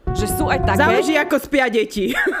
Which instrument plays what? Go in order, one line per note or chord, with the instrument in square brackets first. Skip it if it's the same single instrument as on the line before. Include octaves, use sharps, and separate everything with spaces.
[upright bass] A#2 [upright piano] F#4
[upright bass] G#2 [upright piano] F#4
[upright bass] F2 [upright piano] F#4
[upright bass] F#2 [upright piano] F#4
[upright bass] F2 [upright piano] F4
[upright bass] G#2
[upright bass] F#2 [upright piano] F4
[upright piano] F#4
F#4
F#4
F4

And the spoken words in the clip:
Že sú aj také... Záleží, ako spia deti.